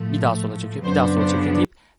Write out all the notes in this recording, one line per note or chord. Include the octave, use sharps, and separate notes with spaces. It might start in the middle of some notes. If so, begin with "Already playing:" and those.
Already playing: A2 F3 A3
F#2 C#3 F#3 B3 D4 C5
C5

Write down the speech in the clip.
bir daha sola çekiyor, bir daha sola çekiyor deyip